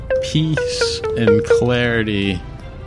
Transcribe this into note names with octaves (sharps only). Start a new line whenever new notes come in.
C5
B4
A#4
A4
A#4
A#4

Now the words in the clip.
peace and clarity